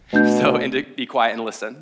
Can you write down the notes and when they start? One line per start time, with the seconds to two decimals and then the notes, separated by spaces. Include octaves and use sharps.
0.13 B2 A3 D4 G6